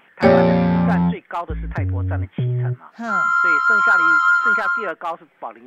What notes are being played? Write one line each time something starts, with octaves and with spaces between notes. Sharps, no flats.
F2 A#2 G4 C#5 D5
A1
F#2
B2
C6 E6 F6